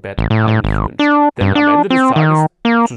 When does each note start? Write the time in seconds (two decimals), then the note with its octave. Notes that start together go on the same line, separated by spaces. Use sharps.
0.18 A1
0.30 A2
0.48 A2
0.64 G#1
0.99 D4
1.41 G2
1.55 D4
1.90 C4
2.16 D#3
2.65 A#3